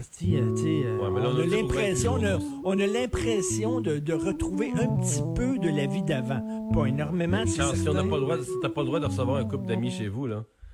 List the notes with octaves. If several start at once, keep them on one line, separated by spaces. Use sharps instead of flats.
G2
A2 F#4
G2
F#2 D4
C#4
D4
C#4
F#4
G4
F#4
A2 E4
F#4
A2 E4
E4
E4
D4
E4
D4
B3
E3
D3 A3
C#3
B2 F#3
D3
E3
F#3
G3
A3
A2
G2 C#4
F#4
F#2 E4
E2 E4
F#2 E4
F#4
G4
F#4
F#4
E4
E4
D4
G2 C#4
C#4
A3
G3
F#3
F#3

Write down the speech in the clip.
dit, euh, tu sais, euh, on, a l'impression, on, a l'impression de, de retrouver un petit peu de la vie d'avant, pas énormément. si on n'a pas le droit, si t'as pas le droit de recevoir un couple d'amis chez vous là,